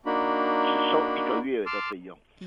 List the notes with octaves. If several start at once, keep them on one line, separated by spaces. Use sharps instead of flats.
A#3 D4 D#4 F#4 B5
A5 C6 D6 E6 F6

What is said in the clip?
只收一个月的费用，